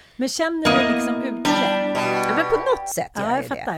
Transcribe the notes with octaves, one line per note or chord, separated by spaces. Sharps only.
A#3 B3 E4 D#5
G3 D4
B2 G4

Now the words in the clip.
Men känner du dig liksom utklädd? Ja, men på något sätt Ja, gör jag jag fattar, det.